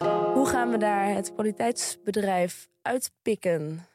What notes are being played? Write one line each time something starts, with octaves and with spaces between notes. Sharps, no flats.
F3 G#3